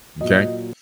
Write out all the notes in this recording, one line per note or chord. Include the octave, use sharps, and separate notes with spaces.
A#2 F#3 D#5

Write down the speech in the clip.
Okay.